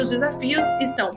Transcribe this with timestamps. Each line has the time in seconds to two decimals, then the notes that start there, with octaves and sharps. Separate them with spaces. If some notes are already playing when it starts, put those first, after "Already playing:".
Already playing: C#2 C3 F3
0.58 F5